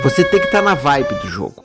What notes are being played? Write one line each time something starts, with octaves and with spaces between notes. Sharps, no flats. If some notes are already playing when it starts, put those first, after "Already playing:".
Already playing: C#5
D5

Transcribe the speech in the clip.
Você tem que estar tá na vibe do jogo.